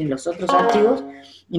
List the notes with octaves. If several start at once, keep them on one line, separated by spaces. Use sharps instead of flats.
C#4
A#3
C#3